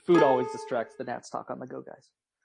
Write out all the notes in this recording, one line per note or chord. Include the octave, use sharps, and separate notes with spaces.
G#4 A4